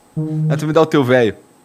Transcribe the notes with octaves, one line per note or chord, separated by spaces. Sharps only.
D#3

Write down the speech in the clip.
Aí tu me dá o teu velho.